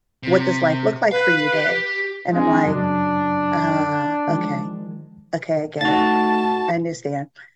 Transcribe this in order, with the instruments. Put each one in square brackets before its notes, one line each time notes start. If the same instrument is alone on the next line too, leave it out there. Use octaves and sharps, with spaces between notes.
[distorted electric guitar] C3
[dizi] B4 [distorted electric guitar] F5
[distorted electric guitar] G4
[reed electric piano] F3 C4 D4 [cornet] G#3
[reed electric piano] F#2 C#3 F#3 [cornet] D4
[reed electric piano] D#3 F3 G#3
[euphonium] A3 [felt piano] D#4 [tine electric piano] F#4 A6 [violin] A5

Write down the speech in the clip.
What does life look like for you then? And I'm like, Ah, uh, okay. Okay, I get it. I understand.